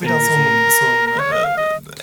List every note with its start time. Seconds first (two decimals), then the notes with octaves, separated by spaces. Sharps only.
0.07 A#4
1.07 A#4
1.19 C#5
1.32 D#5
1.44 F5
1.57 D#5